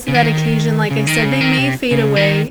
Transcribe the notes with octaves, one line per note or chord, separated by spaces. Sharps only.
C#3
D#3
C#3
D#3
C#3
D#3
C3
C#3
D#3